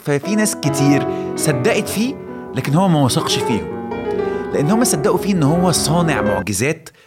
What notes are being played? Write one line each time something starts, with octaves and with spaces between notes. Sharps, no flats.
B3 E4
B3
C#3 E4
F#4
F#3
E4
F#3
B3
D#4
C#3 D4
B3
D2
F#3
B3
F#3
B3
B3
F#3 D#4
G4
F#3 G#4
A4
F#3 A#4
A#2
C2 A#4
G#4
F#3
G4
B3
F#3 G4
F#4
F#3 F4
G4
C2
G4
C#2 G#4
C#2
F#4
C#2 G4
C#2
F4
B2 F#4
G4
C#2 C5
C5